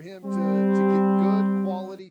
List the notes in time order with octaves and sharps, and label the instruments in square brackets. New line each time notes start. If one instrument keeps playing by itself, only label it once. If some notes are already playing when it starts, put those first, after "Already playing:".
[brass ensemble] G3 C4